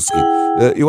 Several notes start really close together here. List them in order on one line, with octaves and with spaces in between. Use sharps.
G5 G#4 E4 F#5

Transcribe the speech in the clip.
seguinte, eu